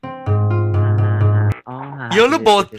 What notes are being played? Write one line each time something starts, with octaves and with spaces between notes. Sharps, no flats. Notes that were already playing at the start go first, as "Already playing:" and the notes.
C4
G#2
F4
G#2
G#2
G#2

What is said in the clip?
哈哈哈，哦哈，有你无